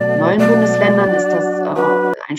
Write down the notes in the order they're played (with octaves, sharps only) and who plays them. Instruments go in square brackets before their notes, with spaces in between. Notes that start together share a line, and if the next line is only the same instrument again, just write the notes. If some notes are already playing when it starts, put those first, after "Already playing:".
Already playing: [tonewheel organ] B2 F#3 A3 [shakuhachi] D5
[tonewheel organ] B2 F#3 A3 [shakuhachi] D5
[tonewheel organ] F#3 D4 F#4
[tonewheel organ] F#3 D4 F#4 [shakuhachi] B4